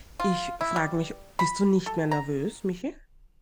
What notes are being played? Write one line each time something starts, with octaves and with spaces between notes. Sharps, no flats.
F4
E4
G3
B5
A4
A#5